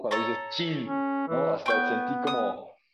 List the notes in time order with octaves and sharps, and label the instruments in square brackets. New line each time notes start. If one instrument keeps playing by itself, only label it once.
[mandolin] A4 C#5 A#5
[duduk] C#4
E3
[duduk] B3 [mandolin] G5 C#6 G6
[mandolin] D#6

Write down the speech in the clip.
Cuando dices chill, ¿no? Hasta sentí como,